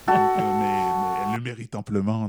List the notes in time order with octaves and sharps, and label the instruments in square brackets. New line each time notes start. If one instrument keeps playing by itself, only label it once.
[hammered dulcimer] F#4 A4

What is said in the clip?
Donc, euh, mais, mais elle le mérite amplement.